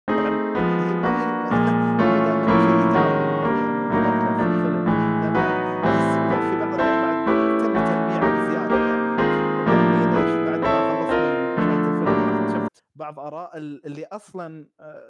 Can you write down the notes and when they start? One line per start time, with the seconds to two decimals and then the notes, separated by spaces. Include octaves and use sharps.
0.08 A3 C4 D#4 G#4
0.55 F3 G#3 B3
1.03 A#3 D4 F#4 B4
1.50 A#2 F3 G#3
1.99 E3 A3 C#4 F4
2.47 A2 F3 A#3 C#4 E4
2.94 D#3 G#3 C#4 F#4
3.42 G3 A#3 D4
3.90 A2 F#3 A#3 D#4
4.38 F3 A3 D4
4.86 A2 E3 G#3
5.35 F#3 B3 D#4 F#4 B4
5.83 A2 E3 G3 C4
6.30 G3 B3 E4 A4
6.78 C4 E4 A4 C5 E5
7.26 A3 C#4 E4 G4 B4
7.74 E3 A3 C#4 F#4
8.21 F#3 A#3 D#4 G4
8.70 A#3 D#4 G4 C5 D#5
9.17 D#3 G#3 C4 F4 G#4
9.66 A2 F3 A#3 D4 G4
10.14 B3 E4 G#4 B4
10.62 C4 E4 A4 C#5 E5
11.09 C4 F4 A#4 D#5
11.57 D3 F3 A3
12.05 A2 F#3 A#3 D4 G4